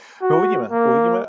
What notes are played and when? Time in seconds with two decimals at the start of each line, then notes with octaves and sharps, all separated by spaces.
0.22 F#4
0.71 A#3